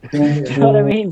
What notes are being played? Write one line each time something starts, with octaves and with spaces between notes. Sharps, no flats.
D3
C#3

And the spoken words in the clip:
Yeah. do you know what I mean?